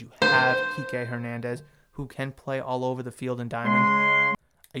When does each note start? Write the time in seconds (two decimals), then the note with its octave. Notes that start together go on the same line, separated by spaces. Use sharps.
0.22 C5
3.65 C#3 G#3 C6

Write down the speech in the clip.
you have Kike Hernandez who can play all over the field in diamond. I